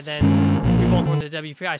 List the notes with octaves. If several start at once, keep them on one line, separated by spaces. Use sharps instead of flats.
G2 D#3 G#3 C#4
B1 A#2 F3
D3